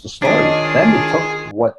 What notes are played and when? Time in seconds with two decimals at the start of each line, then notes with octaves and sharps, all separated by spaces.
0.22 D#3 G#3 D4 F4 G#4 C#5 D#5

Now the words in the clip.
the story. Then they took what